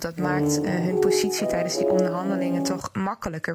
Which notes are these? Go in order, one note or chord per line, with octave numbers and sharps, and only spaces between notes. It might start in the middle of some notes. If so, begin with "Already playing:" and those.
D#2 D3
F2 B2 D#3
F#4 G#4
B2 E3 E4 G4 B4 D#5
D4 E4 F4 G#4 C#5
E3 F3 G3 C#4